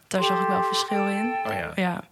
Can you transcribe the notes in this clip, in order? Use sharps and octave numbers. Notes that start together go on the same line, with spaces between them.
G4 A4 C6
A4 G5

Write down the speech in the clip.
Daar zag ik wel verschil in. Oh ja, Ja.